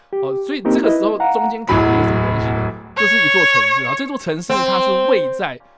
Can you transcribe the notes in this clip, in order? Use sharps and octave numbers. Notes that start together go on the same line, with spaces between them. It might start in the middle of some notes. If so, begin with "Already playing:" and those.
G4
A#3 C4 D#4 G4 A#4
E4 B4 D#5
F5 F#5 A#5
D1 E2 F#3 B5
C#5
C4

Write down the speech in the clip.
哦，所以这个时候中间卡了一个什么东西呢？就是一座城市啊。这座城市它是位在